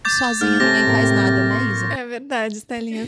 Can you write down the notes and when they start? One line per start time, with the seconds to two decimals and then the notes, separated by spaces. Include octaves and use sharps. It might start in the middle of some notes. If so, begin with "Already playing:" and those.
0.05 D6 G6 A6
0.41 G#2 F6
0.60 C3 C4 C#4 A4 D6 A#6
0.86 A2 A#3
1.51 C6 C#6